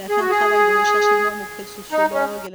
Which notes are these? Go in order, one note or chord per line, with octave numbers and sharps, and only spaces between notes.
G#4
F#4
G#4
D#4
C#4